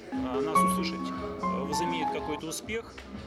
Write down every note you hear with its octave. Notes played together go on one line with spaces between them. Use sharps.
C4
G#4
F#3 C#6
E4
C4
G#4
F#3 C6
E4
A5
C4
G#5
G#4